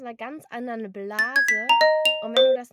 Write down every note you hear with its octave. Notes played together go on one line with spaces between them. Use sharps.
A6
G#6
B6
A#5
D#5
F7
C5